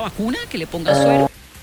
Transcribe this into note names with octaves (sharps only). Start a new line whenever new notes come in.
C#3 D5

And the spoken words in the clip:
vacuna, que le pongan suero.